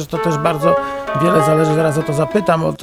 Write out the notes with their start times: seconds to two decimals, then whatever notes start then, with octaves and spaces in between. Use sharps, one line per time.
0.15 A3 A4
0.46 G#4
0.62 C#5
0.77 C#4
1.07 A3 D#5
1.39 G#4
1.70 A3
2.01 E4
2.31 E4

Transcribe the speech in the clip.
że to też bardzo wiele zależy, zaraz o to zapytam, od,